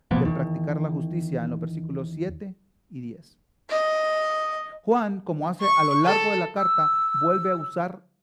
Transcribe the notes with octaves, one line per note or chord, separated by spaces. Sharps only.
B2 F3 A#3 B3
E2 D#3
D#5
C#6
A4
E6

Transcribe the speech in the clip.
de practicar la justicia en los versículos 7 y 10. Juan, como hace a lo largo de la carta, vuelve a usar